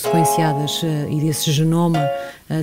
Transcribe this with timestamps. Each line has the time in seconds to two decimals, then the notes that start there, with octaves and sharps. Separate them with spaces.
0.04 G#3 A#3 C#4 E5
1.94 C#4 F4 F5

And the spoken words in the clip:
sequenciadas e desse genoma uh,